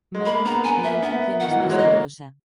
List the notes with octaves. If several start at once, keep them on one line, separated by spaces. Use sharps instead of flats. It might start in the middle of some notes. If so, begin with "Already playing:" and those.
G#3
A#3 B5
B3 A#5
B3 G#5
A#3 E5
B3 E5
D#3 F#5
E3
F#3
G#3 C#5
A#3 D#5